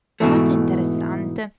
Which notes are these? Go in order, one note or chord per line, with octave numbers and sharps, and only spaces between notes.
G#2 B2 D#3 E3 A3